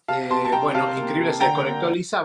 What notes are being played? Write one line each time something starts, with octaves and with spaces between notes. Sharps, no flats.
C3 F5 A5
C3 A5 C6
A5
C3 G5 A#5
C3 F5 A5
A#3
C3
D3 G5 A#5
A#3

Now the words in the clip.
Eh, bueno, increíble, se desconectó Lisa.